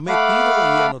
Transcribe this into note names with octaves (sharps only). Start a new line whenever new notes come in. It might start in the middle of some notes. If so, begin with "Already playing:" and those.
A3 F5 F#5 B5 D6